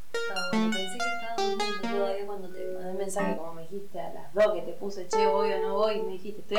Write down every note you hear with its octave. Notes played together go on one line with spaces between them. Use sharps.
A#4
F6
A3
F#5
F5
G4
G#4
A#3
F#4 C#5
F#3 G#3 D4 G4 E5 A5
A4